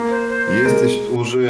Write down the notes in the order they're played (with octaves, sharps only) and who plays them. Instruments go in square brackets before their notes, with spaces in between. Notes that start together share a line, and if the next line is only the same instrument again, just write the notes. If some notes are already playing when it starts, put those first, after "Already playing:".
Already playing: [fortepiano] A#3
[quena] C5
C5
C5
[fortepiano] G#3 [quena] A#4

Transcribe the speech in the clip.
Есть уже